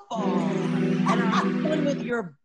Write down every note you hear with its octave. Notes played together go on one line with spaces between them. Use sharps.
E3 F#3 G3 B3